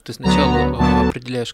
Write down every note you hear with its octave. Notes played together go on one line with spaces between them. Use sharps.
D2 D3 F#3 B3 A#5
D2 D3 F#3 B3 A5